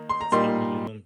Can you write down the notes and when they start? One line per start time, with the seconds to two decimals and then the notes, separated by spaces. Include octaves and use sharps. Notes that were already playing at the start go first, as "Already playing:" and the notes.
Already playing: D#3 A#3 D#4
0.09 C6
0.21 A#5
0.32 A#2 G3 A#3 D#4 C6